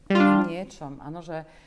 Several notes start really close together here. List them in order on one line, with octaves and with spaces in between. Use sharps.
G3 F4 D4